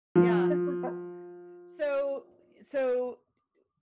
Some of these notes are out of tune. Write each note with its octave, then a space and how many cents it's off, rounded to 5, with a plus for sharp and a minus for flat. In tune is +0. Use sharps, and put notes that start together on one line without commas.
F3 +15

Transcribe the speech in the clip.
Yeah. so so